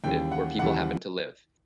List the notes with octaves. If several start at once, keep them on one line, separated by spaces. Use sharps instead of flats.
D#2 C#3 E3 G3 G5
F#5
D#2 C#3 E3 G3 F#5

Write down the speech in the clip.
that where people happen to live.